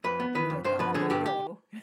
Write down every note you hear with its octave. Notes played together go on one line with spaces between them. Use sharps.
F2 B4
B3
D#3 B4
F2
G2 C5
F3 B4
D3 G#4
G2 G4
G4